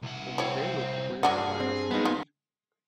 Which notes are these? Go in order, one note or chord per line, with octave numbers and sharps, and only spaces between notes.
C2 F#5
C4 E4 C#5
G2 F#3 D4 G#4 F#5
C4
G#3 B3 D#4
F4